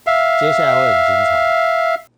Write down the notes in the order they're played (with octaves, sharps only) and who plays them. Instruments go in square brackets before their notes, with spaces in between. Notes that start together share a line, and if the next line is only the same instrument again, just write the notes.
[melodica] E5 F5